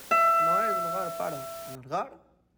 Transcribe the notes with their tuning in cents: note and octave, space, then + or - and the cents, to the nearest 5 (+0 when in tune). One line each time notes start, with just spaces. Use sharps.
E5 +20